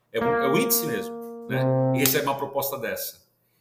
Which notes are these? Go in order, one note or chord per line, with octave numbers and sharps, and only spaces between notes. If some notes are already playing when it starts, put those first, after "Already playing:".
A#3
C3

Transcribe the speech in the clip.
É o, é o índice mesmo, né? E recebe uma proposta dessa.